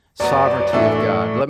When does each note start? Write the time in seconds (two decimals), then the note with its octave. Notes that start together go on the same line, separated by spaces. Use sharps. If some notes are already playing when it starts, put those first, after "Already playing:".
0.20 F#2 F#3 B3 D5
0.34 D5
0.46 D5
0.60 D5
0.73 A2 E3 D4 A4 E5
0.87 D5